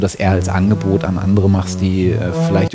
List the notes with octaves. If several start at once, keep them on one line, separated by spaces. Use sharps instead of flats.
F#2
E3
G2
F#2
A2
E3